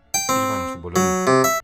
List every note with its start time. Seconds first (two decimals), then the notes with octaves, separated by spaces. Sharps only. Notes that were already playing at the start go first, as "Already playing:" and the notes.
0.14 G5
0.29 C4
0.96 F#3
1.27 C3
1.44 E5